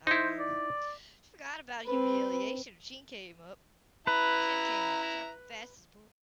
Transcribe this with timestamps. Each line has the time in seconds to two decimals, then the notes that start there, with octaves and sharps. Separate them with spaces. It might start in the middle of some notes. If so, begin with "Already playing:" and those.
0.07 D#4 E4 C5
0.39 D5
1.86 C4 B4
4.07 E4 B4 A#5